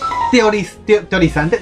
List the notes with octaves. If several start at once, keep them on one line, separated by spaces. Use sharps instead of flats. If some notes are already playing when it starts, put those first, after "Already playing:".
E6
B5
A#5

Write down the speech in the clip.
teoriz- teo- teorizante?